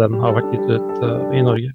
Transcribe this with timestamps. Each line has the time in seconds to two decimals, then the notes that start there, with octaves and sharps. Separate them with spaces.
0.13 G3
0.28 A4
0.43 D4
0.58 G3
0.73 G3
0.89 A4
1.04 D4
1.20 G3
1.35 G3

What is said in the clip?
den har vært gitt ut uh, i Norge,